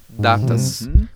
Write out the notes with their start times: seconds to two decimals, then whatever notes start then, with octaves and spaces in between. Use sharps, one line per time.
0.19 G#2
0.42 C3
0.48 A#2
0.58 C3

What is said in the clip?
Datas. Uhum.